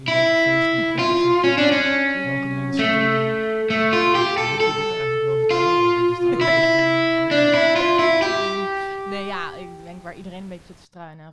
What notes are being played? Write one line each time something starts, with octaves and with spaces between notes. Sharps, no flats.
E4
F4
C#4
D4
C#4
A3
A3
F4
G4
A4
A4
F4
E4
D4
E4
F4
E4
G4